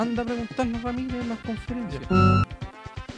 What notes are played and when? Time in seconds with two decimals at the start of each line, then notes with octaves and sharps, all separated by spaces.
2.10 G1 F#3 E6 F6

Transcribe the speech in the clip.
Anda a preguntarnos Ramírez en las conferencias.